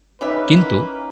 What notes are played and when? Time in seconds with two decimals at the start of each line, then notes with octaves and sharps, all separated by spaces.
0.21 C#3 C#4 D#4 G4 B4 E5
0.57 E3 A#3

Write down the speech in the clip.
କିନ୍ତୁ